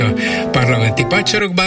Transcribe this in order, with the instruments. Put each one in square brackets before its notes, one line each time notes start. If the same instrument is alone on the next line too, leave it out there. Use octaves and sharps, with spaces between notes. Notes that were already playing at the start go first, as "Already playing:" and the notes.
Already playing: [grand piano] G3 B3
[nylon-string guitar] A3
E2
E2
C3
G3
F4
B2